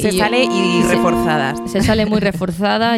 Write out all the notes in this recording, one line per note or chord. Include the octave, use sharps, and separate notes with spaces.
A#3 F4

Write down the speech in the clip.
Se Y- sale y, se- reforzadas. Se sale muy reforzada.